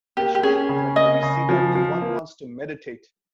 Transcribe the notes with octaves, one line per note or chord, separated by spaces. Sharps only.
A#3 G4
G4
C#4 G#4
C#3
A#3 D#5
C#3
F3
F3
A#3